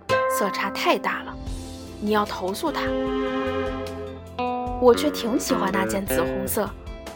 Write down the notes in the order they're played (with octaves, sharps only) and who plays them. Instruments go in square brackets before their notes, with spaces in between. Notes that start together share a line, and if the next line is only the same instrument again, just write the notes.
[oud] C4 C5 E5
[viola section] C4 G#4
[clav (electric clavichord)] B3
F#2
F2
A2
C3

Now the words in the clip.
色差太大了，你要投诉他。我却挺喜欢那件紫红色，